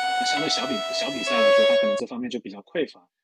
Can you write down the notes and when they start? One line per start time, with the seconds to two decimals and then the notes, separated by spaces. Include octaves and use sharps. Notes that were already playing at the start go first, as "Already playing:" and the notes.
Already playing: F#5
0.37 E5
1.26 C#5